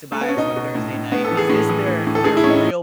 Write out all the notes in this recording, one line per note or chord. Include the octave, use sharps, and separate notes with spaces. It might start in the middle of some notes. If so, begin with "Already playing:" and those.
A3
B3
C#4
B2 D#4
B2
A2
A2
A2 B3
A4
E3
G#4
A2
E3
A2
A2
A4
A2 G#4
E4
A2 C#4
D#4